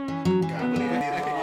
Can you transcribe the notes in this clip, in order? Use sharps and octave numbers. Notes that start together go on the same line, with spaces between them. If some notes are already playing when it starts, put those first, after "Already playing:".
Already playing: C#4
E3
F#3
E3
F#3 B3
G3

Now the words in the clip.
Gabut ya. di